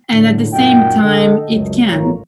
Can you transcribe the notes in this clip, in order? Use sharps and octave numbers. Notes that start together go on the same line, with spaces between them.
A2 D3
F#2 A#2 D#4 F#4 F#5 G5
D3 A4 D#5
C#2 F#2
A1 G2 F4 A#4 C#5 A#5